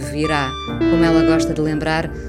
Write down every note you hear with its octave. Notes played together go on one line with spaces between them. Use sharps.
D6
E4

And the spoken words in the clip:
virá. Como ela gosta de lembrar,